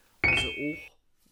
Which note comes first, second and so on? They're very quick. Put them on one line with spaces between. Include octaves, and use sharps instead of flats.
C#7 D#7 E7 G7